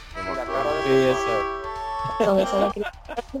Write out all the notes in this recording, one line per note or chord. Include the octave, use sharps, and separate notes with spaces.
E4
E4 G4 C#5
A4 C#5
A#3 C4 G5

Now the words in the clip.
No y me la cara de Sí, exacto. Con esa de